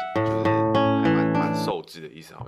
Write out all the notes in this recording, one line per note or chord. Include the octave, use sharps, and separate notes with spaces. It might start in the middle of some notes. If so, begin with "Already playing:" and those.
Already playing: E5 F#5
A2
A2
C#4
E3
D4